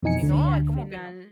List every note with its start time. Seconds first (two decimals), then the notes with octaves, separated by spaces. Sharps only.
0.02 F2 B2 E3 D#4 G#5 C#7
0.21 D2 D3